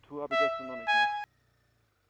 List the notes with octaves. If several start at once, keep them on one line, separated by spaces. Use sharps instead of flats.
E5
G#5